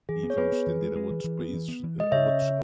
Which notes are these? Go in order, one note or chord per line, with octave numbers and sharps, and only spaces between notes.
E3 G#4
B3
C#5
B3 G#4 B4
B3
E3
G#3
G#3
E3
E3
B3
E3
B3
E3
G#3 D#5
C#3 C#5 E5
C#4
C#3